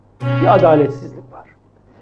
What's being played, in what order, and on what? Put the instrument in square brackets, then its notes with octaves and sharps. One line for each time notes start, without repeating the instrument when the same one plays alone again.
[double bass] B2 [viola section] C#4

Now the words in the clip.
Bir adaletsizlik var.